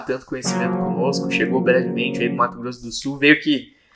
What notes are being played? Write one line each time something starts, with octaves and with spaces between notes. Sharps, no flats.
C#3 F3 F#3 A#3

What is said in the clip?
tanto conhecimento conosco. Chegou brevemente aí do Mato Grosso do Sul, veio que